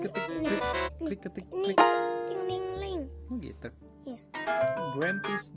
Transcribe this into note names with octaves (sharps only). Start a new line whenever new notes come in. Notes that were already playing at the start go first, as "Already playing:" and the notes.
A#4 E5
E3
E3 D4 D#4
B4 D5 F#5
F#3 E4 C5
F4 G#4 A#4
D#4 B5
A#3 D4 E4 G#4
C4
B4
G6
G#4 A#4 D6 F#6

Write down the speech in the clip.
ketik klik klik ketik klik. ting, ling, ling. Oh, gitu. Iya. Grampy's